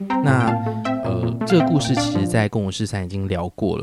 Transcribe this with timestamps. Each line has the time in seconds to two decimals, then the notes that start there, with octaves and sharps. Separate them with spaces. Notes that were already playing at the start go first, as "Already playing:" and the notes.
Already playing: G3
0.10 C4 G5 A#5
0.28 A2
0.40 G5
0.47 A#2 F5 A5
0.66 A3
0.84 C4 E5 G5
1.04 A#2
1.23 A#2
1.41 A3
1.50 F5
1.60 C4 E5 G5
1.79 A#2
1.85 G5
1.97 D4 D5 F5
2.15 F3